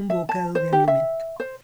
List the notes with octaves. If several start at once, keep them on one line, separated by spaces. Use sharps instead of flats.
E5
A5
C5
G4
E5
C5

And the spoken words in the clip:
un bocado de alimento.